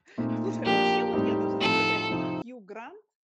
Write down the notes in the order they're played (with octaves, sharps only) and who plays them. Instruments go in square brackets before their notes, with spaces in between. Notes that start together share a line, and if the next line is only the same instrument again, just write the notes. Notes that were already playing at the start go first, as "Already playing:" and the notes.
[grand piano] A#2 A3 C4 D#4
[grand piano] F3 A#3 D4 [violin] G4
[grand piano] A2 G3 C4 D#4
[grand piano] A2 F3 C4 D#4 [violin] A4
[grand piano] C3 F3 C4 D#4